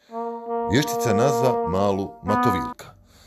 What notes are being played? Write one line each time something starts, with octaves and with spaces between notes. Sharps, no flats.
A#3
A#3
A#3
B3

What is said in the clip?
Vještica nazva malu Matovilka.